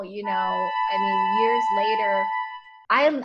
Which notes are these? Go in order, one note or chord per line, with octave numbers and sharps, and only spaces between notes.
A5 B5